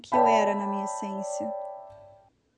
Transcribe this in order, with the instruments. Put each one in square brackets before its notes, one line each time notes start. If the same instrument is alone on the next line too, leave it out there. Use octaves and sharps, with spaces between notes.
[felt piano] C#5 D5 E5 G5 A5 B5